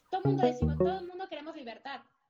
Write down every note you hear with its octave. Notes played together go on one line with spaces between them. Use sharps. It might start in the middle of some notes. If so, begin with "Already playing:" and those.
C#3
B3
D#2
F#3